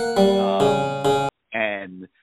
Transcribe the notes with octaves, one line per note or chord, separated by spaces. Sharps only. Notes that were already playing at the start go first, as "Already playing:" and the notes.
Already playing: A#3 F#5
G3
C#3
C#3